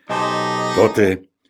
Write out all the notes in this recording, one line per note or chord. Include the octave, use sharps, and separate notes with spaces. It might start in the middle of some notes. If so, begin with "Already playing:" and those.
B1 D#4 G4 C5 D#5 G#5 A5